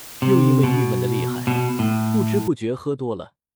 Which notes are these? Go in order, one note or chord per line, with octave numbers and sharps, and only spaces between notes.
C3
B2
B2
A2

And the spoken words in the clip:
又因为郁闷的厉害，不知不觉喝多了，